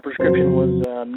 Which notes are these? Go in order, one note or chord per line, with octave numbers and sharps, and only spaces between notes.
F2 C#3 F#3 C5